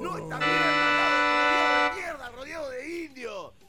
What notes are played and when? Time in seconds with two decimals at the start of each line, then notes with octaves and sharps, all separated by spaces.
0.40 D4 B4 F#5 A5 E6